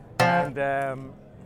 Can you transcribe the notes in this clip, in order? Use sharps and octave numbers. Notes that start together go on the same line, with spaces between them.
F3